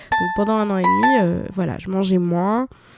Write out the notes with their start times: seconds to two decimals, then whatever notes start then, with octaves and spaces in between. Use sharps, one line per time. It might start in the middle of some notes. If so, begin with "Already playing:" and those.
0.12 A5
0.84 B5
1.03 A5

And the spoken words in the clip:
Donc pendant un an et demi, euh, voilà, je mangeais moins.